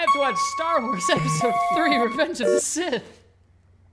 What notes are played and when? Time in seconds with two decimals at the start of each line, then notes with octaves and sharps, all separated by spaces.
0.07 C#6
1.17 D#3
1.41 F5
2.43 F#4 A#4 D5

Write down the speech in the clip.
have to watch Star Wars Episode Three: Revenge of the Sith."